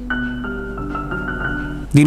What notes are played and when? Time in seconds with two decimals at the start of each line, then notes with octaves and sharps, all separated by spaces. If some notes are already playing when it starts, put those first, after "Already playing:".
Already playing: B3
0.10 B2 F#6
0.44 G3 F6
0.78 D3 E6
0.90 F6
0.95 E6
1.11 F#3 F6
1.28 F#6
1.40 F6
1.45 D3 F#6